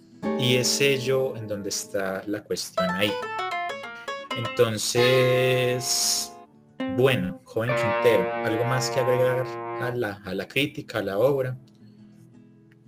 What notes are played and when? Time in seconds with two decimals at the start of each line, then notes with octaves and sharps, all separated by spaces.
0.22 G#3 A3 D#4 G4 C#5
2.77 E5
2.89 A5
3.08 B4
3.22 A4
3.39 F#4
3.51 F4
3.69 C#5
3.83 A#3
4.08 C#5
4.31 C4
4.45 C4
4.95 B3 F4 G#4
6.80 C4
7.69 A#2 D5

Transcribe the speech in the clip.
Y es ello en donde está la cuestión ahí. Entonces, bueno, joven Quintero, ¿algo más que agregar a la, a la crítica, a la obra.